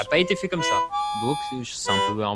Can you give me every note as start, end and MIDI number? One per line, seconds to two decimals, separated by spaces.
0.06 0.44 72
0.59 0.80 64
0.59 0.80 71
0.92 1.57 80
0.92 1.57 86
1.87 2.08 55
1.87 2.08 71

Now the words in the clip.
n'a pas été fait comme ça. Donc c'est c'est un peu,